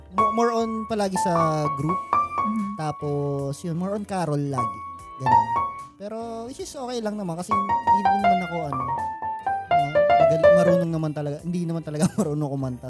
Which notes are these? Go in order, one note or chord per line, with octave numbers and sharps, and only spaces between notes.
C#6
A5
D6
C#6
C#6
C#6
D6
C#6
C#6
A5
A#5
C#6
C#6
A#5
A#5
G5
F5
D6
C#6
A#5
A5
A5
G5
F5
D5
F5
E5
D5
C#5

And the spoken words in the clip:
Mo- More on palagi sa group. Mhm. Tapos, yun, more on carol lagi. Ganun. Pero, which is okay lang naman kasi hindi rin naman ako, ano, na magal- marunong naman talaga, hindi naman talaga marunong kumanta.